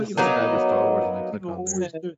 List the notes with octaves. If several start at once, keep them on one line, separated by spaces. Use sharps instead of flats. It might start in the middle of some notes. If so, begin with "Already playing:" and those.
F#3 A#3 B3 D#4